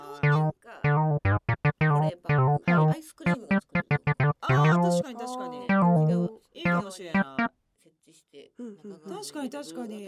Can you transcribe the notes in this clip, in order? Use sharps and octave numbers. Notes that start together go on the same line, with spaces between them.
D3
D#3
D3
D#3
D3
G2
G#2
A#2
D3
D#3
D3
D#3
D3
C3
D3
F3
D#3
F3
G3
F3
D3
D3
C3
D3
C3
D3
D#3
F3
G3
F3
D#3
F3
F3
G3
A#3